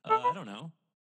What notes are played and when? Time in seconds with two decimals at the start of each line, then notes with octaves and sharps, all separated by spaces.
0.10 A4
0.24 B4